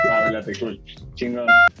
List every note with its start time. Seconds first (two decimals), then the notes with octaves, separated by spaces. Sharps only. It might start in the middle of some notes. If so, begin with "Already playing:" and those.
Already playing: E5
1.48 F5